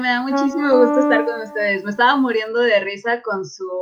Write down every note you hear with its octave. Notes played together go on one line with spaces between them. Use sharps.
C#4
D4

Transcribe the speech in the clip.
Me da muchísimo gusto estar con ustedes. Me estaba muriendo de risa con su